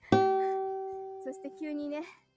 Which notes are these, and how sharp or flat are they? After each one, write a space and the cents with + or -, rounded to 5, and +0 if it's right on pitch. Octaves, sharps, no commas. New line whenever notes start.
G4 -35